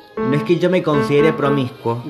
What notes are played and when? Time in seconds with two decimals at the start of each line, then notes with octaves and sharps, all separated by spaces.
0.17 A3
0.94 A3
1.19 A3
1.45 A3